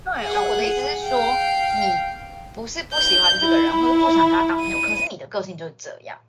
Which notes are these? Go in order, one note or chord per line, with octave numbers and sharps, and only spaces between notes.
G#4 F#5
F5 G5
G6
E4
E4
D#7